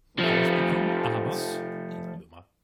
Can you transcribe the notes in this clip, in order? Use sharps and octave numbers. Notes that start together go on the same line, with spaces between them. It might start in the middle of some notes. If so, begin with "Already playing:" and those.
F3 A3